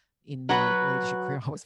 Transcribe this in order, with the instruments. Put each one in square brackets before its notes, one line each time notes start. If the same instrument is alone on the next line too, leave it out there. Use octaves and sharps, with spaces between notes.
[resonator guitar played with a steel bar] F#3 F#4 B4